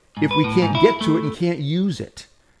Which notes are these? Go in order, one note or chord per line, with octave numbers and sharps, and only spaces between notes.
G#2
B4
A2
G#2
E4
A3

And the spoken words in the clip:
if we can't get to it and can't use it.